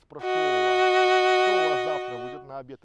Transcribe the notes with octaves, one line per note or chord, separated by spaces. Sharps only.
F#4 D#5